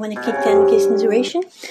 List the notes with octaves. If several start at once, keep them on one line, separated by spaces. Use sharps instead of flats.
B2
C#3
C3
F#2
G2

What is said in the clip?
want to take that into consideration.